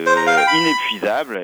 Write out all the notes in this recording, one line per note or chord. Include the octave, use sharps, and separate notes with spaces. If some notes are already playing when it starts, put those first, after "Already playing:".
C5
A#5
F5
G5
B5